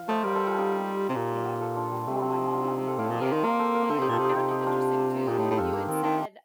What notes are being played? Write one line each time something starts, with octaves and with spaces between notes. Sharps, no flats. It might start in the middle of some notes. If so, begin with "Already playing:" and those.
Already playing: F5
A3 C5 D#5
G3 A#4 D5
A4 C5
F4 A4
D#4 G4
C3
A#2
F4 A4
D4 F4
G3
C3 A3
C4
D#4
D4 F4
D#4
C4
F4 A4
A2 D5 F5
A#2 C5 D#5
C3 A#4 D5
D#3 C5 D#5
A#3 A#4 D5
A4 C5
A#4 D5
D3 A4 C5
C3 D#4 G4
A#2 F4 A4
C3
D#4 G4
C3 D#4 G4
D#4 G4
D4 F4
A#2 D#4 G4
A2
D#4 G4
A2
F2 F4 A4
G2 A#3
D#3 C4
D#3 D4